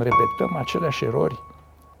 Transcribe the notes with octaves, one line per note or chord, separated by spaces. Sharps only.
C#6